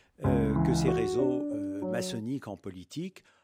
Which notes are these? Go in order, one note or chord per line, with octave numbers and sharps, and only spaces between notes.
C#2
E3
F#4
D4
D4
F#3